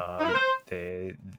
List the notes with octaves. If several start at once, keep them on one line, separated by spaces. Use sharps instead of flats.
D#4
E4
A#4
C5